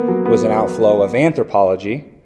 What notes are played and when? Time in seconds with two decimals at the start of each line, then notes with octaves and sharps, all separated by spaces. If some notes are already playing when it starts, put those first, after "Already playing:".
Already playing: A#3 B3
0.08 F#3
0.26 B3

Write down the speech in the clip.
was an outflow of anthropology.